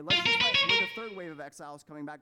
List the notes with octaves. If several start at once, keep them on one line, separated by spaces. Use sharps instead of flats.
F4
A#4
B4
C#5
A#4